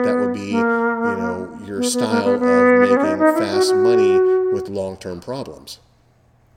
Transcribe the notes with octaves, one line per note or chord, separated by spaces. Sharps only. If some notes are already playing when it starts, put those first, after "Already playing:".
Already playing: B3
A#3
B3
B3
A#3
B3
B3
B3
C#4
D#4
D#4
E4
F#4
F#4